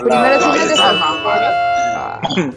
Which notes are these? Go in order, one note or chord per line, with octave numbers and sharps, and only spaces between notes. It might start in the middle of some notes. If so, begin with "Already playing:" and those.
E2 F#4 B4 E6
A2 E7 F#7
F5